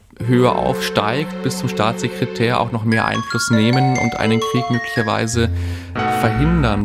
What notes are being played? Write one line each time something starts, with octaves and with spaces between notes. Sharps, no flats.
F#3 A4 C5
G#6
C#6
F6
D5
F#5
C7
A4
C#6
F5
A#6
G#6
F2
G#2 B2 A3 F#5
B1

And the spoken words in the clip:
höher aufsteigt, bis zum Staatssekretär auch noch mehr Einfluss nehmen und einen Krieg möglicherweise verhindern.